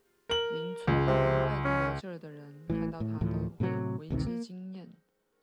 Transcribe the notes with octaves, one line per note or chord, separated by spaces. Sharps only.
A#4 F#7
C#2
C3
C#4
A1 A2 E3
A2
D2 A2 E3 F3
A2 C3 F3 F#3
A1 D2 C3 D#3
A#3